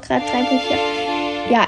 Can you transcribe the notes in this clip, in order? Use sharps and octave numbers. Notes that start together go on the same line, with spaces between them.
D4 A4 F5
D4 F4 A4
D4 F4 A4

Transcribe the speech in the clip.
gerade drei Bücher. Ja,